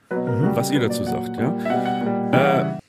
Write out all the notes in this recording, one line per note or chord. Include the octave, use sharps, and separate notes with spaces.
B2 F#3 B4
A#4
C#3 G3 F#4
G4
A#2 F#3 B4
D5
A#2 F#3 F#5
A#2 G3
E5
B2 G3 F#5
F#5
A#2
G3
C#3 E3 G3 G5
F#5
E5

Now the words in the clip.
was ihr dazu sagt, ja. Äh,